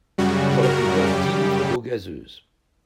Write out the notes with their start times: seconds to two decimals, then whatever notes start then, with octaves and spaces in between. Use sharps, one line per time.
0.18 F#2 C#3 G3 F#4
0.63 A#4
1.06 F#2 C#3 G3 G4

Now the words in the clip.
J'aurais pu boire dix litres d'eau gazeuse.